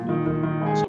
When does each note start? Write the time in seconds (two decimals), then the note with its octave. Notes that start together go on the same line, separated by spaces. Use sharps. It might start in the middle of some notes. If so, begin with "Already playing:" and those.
Already playing: A#2
0.09 D#3
0.26 D#3
0.43 D#3
0.61 G#3
0.66 G#4